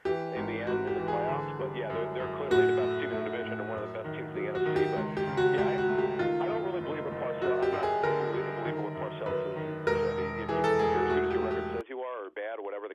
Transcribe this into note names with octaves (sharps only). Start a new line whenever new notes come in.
E3 G4
G#1
G#1 F#4
G4
E3
G#4
D3
G3
F#2
F#2
A2 F#4
A3
A3
A2
F#2
D#3
F#3
F#4
D#3
G4
C#2
G4
C#3
F#4
C#2 G4
F#4
A3
G4
D#3 F4
F#2
F#1
F#1
F#2 F#4
G4
F#2
G#4
D3 A#4
G3
D#3
F#2
F#2 B4
D#3
E1 A#4
E1
E3 G#4
A4
E1 G#4
F#4
A3 F#4
G4
A3
G4